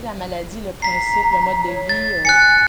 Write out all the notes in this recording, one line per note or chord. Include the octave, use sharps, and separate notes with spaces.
A#5 B6 C7
C#5
A6
G#5 F#6 A6 C#7